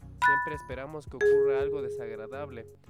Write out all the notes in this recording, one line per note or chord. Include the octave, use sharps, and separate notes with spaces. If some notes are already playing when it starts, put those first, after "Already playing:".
B5 F#6 A6
G#4